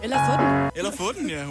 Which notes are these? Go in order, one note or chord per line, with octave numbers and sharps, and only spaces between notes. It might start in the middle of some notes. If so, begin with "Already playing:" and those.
F#1 G#5
F#2 C#3 F#3